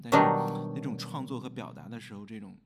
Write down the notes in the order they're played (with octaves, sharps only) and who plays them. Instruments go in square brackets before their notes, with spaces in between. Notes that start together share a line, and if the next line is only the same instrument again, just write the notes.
[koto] B2 D#3 F#3 G3 D4 D#4